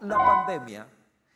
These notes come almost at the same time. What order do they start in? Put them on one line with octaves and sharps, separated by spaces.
F#6 C6 F#5 B5